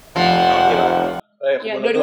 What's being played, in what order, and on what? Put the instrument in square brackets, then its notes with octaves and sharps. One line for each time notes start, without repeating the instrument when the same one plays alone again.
[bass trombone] F1 [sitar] F3 [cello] F#5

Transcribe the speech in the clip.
02. mungkin eh, Ya, Kubu 02.